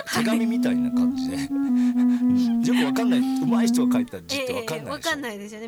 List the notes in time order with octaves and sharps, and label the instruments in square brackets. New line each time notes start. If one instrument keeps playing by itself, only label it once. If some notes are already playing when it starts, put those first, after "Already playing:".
[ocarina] A#3
B3
B3
C#4
C4
C#4
C#4
B3
B3
B3
A#3
B3
C4
B3
C4
A#3
B3